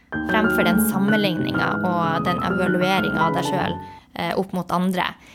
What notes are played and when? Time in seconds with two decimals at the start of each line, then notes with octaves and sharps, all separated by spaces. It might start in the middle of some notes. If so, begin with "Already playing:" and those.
0.12 D#2 G6
0.29 F#3 G6
0.44 D#2 F6
0.61 D2
0.76 G#3
0.92 C#3
1.08 D#3 F#6
1.23 D#3
1.39 C3
1.55 E3 F6
1.71 G#2
1.87 E3
2.03 C#3 E6
2.14 D#6
2.18 E1
2.26 D#6
2.34 E1 E6
2.50 G3 F6
2.66 D#3 F#6
2.81 D#3 F6
2.97 C#2 F6
3.13 E3
3.21 B5
3.28 C#3
3.44 D3 A5
3.60 F#2